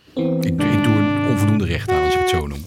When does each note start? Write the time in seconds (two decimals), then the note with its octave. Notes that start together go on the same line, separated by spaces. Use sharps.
0.17 E3 B3 C4
0.58 G#2 C3 D#3 D4
1.88 F#4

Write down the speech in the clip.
Ik, ik doe er onvoldoende recht aan als ik het zo noem.